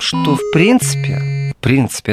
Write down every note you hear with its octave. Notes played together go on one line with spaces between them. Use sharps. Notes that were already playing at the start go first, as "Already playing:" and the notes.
E3 C4 B5
G#4
C#3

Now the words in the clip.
что в принципе, в принципе,